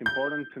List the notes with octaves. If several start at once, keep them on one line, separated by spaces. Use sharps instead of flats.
G6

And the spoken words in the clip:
important to